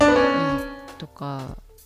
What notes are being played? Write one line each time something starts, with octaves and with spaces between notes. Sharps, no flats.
D4
B3
C#4